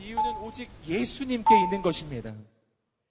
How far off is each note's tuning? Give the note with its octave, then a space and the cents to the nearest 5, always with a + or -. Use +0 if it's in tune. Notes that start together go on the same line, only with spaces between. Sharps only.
A5 -35
A5 +25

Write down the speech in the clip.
이유는 오직 예수님께 있는 것입니다.